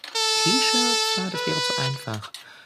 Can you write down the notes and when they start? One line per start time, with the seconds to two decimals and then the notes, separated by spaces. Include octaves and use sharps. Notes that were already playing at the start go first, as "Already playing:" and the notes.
0.16 A4
1.34 B4